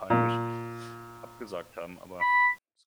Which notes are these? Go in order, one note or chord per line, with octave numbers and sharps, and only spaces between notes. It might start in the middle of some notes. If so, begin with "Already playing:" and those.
A#2
B5